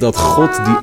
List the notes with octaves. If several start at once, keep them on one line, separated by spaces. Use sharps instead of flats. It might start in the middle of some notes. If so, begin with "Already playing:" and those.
E4
F#4
G#4